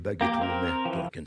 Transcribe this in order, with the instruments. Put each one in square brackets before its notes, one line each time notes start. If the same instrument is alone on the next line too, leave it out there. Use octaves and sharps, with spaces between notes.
[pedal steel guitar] A#3 G4
C4 A#4
E3 F3